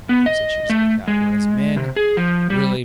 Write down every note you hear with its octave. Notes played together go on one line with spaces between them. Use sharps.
B3
D#5
A3
G#3
C3
G#4
F3
G3